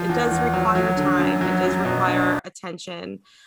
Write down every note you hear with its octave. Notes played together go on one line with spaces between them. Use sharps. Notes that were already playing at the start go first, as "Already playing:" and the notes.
Already playing: F3
E2
E2
F#3
F#3
D3
F#2
F#3
F#2
B2
D4